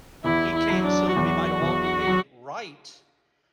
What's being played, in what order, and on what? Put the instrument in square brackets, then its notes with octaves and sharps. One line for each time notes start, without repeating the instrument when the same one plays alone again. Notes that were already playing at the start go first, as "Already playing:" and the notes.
[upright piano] E2 [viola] E4
[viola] E4
[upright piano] F#3
[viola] D4
[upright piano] E2 [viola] F#4
[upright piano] E2
F#3